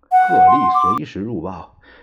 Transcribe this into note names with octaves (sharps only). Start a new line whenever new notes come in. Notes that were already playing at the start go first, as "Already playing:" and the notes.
F#5
C6
D6